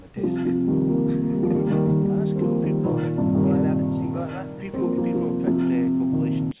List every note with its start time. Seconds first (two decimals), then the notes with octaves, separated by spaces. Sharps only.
0.17 G3
0.23 C3 F3
0.45 C3 F3
0.67 D#3 G3
0.89 F3 A#3
1.21 A#3
1.33 G3
1.43 F3 A#3
1.54 D#3 G3
1.65 A#3
1.70 D#3 G3
1.87 D#3 G3
2.03 D#3 G3
2.36 C4
2.41 F3 A#3
2.63 D#3 G3
2.85 A#2 D#3
3.18 G2 C3
3.34 D#3 G3
4.74 C4
4.81 F3 A#3
4.97 F3 A#3
5.14 C3 F3
5.47 C3 F3
6.12 A#2 D#3